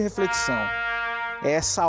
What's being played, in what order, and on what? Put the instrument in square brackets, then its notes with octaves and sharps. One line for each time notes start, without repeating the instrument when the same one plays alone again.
[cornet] A#3